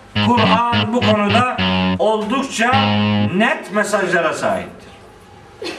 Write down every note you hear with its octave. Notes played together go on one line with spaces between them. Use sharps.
G#2
G#2
F#2
G#2
G#2
G#2
F#2
G#2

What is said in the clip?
Kur'an bu konuda oldukça net mesajlara sahiptir.